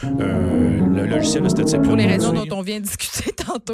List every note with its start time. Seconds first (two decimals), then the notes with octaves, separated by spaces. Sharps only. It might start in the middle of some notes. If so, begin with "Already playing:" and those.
0.03 C#3
0.18 E3 A3
0.34 F#2
0.48 D#3 G#3 B3
0.65 G#2
0.79 F#3 C#4 F#4 A4
0.95 E3
1.11 A3 D#4
1.27 D#3
1.41 F#3 A3
1.57 D#3
1.73 A3 C#4
1.87 A2
2.04 F#3 A3
2.19 E3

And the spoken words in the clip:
un- le logiciel de ce type-là. Pour les raisons dont on vient de discuter tantôt.